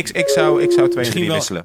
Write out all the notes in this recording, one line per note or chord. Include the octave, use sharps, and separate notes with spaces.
C#5
G#4
F4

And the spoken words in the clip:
ik, ik, zou, ik zou twee en misschien drie wel, wisselen.